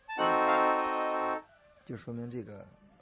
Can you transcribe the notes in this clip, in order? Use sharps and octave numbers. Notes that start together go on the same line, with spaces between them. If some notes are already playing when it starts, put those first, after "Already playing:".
A5
C4 D#4 F#4 A4 F#5
F5
D#5